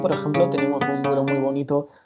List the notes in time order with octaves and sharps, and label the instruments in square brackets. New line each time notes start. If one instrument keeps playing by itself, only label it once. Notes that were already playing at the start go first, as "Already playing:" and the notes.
Already playing: [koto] C#3
G3
C#3
D4
B3
C#3
D4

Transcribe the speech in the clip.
Por ejemplo, tenemos un duelo muy bonito